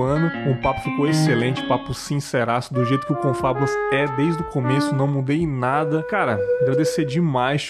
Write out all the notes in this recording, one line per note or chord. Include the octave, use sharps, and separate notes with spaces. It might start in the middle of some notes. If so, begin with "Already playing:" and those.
C#4
A#2
G5
C4
D#3
G#4
E2
C#4
D5
F4
G#4
A4
D4
B4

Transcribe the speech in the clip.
ano. Um papo ficou excelente, papo sinceraço, do jeito que o Confábulas é desde o começo, não mudei em nada. Cara, agradecer demais,